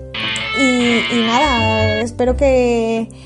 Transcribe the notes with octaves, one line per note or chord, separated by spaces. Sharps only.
A2
A4
A#2
C#5